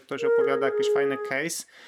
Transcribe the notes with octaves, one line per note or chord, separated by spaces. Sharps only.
A#4
G#4
G#4